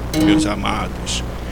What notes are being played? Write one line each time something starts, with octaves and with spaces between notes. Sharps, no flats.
F#2 D#3 E3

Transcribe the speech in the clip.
meus amados,